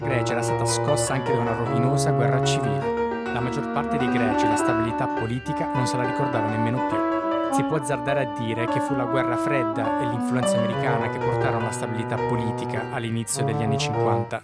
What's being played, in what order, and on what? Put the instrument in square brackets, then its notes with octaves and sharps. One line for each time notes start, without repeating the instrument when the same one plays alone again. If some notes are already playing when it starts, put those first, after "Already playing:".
Already playing: [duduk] A#2 [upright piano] F#4 A#4
[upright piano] E4
F#4
A#4
B4
D5
[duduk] B2 [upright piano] C#5
[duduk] C#3 [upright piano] A#4
[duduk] B2
[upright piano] F#4
[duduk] C#3 [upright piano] E4
[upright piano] F#4
G4
[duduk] A#3 [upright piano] A#4
[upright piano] A#4
G4
F#4
E4
[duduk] A#3
[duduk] B3 [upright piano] F#4
[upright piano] G4
F#4
G4
[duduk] D4 [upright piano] F#4
[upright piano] G4
F#4
[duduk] E4 [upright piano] G4
[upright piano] F#4
[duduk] D4
[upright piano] G4
[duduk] D4
[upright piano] B4
G4
E4
F#4
F#4
B4
[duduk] E4 [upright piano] C#5
[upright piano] C#5
[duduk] E4
[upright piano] D5
[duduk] C#4
E4
D4
[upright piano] D5
[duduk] E4
[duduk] D4 [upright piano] C#5
[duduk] C#4
E4
C#4
[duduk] D4 [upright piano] C#5
[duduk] B3
[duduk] G3 [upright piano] D5
[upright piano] C#5
[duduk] C#3 [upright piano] B4
[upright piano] A#4
[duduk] A#2
[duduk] B2 [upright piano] B4
[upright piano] A#4
[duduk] A#2
[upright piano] G4
[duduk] B2 [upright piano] B4
[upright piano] A#4
G4
[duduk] C#3
D3
C#3
D3
[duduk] A#2 [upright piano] A#4